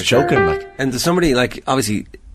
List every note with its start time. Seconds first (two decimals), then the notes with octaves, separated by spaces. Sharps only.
0.15 F4
0.36 G4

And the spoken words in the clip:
There's choking, like. And there's somebody, like, obviously,